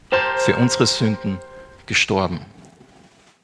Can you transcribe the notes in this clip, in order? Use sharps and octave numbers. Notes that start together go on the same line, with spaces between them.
G4 A#4 C5 A5 G6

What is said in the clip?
für unsere Sünden gestorben.